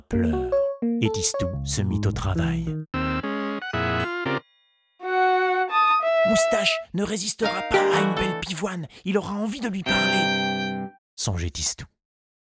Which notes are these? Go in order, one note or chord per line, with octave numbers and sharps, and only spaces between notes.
A#3
F#4
C#5
A#3
A4
C#5
C#2
A#2
G#2
B1
E3
D#3
D#2 C4 E6
G#3 C#4
F#5
F2 A#2 E4 G#4 E5 F#5
F4
C#3 C4 F4 G4 A#4 D5
F#4 F#5
A5 D#6
E5
D#4 A#4 F5
G#3 A#3 D4 G4
E3 A3 F#4
A4
G2 C3 G5